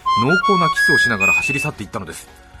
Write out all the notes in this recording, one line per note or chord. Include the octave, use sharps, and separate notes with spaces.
C6
F6
C#6
G#6
D#7
E7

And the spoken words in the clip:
濃厚なキスをしながら走り去っていったのです。